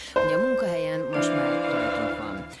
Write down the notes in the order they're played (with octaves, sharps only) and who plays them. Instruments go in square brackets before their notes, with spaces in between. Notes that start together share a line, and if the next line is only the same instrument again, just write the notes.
[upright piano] C5
[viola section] E3 F5 [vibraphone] D4 D5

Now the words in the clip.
Ugye a munkahelyen most már rajtunk van.